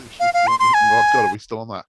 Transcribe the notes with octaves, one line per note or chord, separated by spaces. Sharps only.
F5
F5
C6
C6
G#5